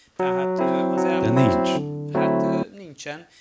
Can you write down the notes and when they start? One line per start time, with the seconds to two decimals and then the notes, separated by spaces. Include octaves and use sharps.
0.20 F#3
0.59 C4 E4
0.97 F#3
1.36 C4 E4
1.75 D3
2.15 F#3 A3 C4 E4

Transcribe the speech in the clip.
Tehát az De elmúlt... nincs. Hát nincsen.